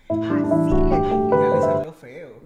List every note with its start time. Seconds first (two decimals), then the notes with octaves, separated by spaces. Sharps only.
0.10 A2 E4
0.30 G3 D4
0.44 D4
0.51 E3 E4
0.71 A2 F#4
0.91 G2 G4
1.11 A3 G4
1.32 D3 B4
1.52 G2 C5
1.63 E5